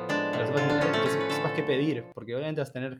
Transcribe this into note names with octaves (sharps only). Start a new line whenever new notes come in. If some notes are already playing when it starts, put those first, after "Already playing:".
Already playing: A2 F3 B3
G#3 D4
A2
D3 F4
D4
F3 C#4
A3
A3 C#4
B4
D3 A4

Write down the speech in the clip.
que lo sepas entender y que se- sepas qué pedir, porque obviamente vas a tener